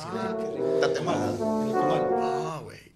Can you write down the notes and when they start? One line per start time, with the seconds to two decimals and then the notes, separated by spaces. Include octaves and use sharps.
0.12 A2 F#3 A3 A#3 F#4
0.54 C3 D#3 E3
1.05 D2 B2 F3
1.39 D2 A3
1.73 D3 F3 F#3 B3 D4 F#4
2.09 A#3 F#4